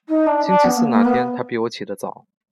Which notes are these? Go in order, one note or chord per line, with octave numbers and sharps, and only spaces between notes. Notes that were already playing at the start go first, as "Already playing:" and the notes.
D#4
D4
D4
B3
A#3
A#3
B3